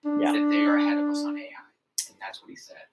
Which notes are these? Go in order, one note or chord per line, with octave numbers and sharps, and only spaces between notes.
D4